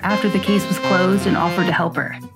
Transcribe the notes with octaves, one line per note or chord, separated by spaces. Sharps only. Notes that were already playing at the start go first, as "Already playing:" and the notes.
C4 C5
C4 C#5
C3 C5
F3
C5
A#4